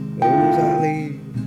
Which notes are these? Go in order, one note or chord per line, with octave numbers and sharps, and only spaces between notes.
A3 E4 F4 G5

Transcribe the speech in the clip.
those I leave